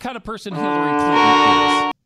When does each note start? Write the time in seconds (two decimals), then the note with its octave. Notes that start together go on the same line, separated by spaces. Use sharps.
0.54 D3
1.13 F#4 A#4